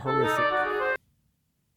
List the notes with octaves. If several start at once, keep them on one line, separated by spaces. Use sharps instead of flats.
A4
D#4
D5
F#4
G#4
C5